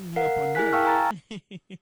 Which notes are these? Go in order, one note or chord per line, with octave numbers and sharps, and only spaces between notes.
A#4 F5 F#5 C7
E4 G#4 A#4 G#5 F#6 B6
F5 G5 A5 C#6 E6 F6
G#5 A#5 A6